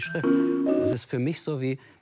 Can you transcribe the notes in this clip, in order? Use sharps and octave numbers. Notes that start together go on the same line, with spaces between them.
E3 G6
B3 C#4 E4 F4 A#4
D4 D#4 F#4 C#5 D#5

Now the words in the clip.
Schrift. Und das ist für mich so wie